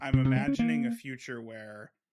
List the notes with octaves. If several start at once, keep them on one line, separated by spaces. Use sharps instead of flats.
C3
C3
G#3
C#4
A#3